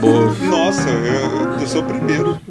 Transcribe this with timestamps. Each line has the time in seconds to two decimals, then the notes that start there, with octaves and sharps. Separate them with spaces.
0.04 C#4
0.15 G3 D#4
0.31 G3
0.39 C#4
0.46 G3 D#4
0.57 C#4
0.62 G3
0.78 D#2
0.93 D#2
1.09 A#2 D#4
1.21 D#4
1.24 A#2
1.32 D#4
1.39 C4 F4
1.55 A#2
1.70 C4
1.86 A#2
2.01 D#3 G#4
2.18 D#3 G#4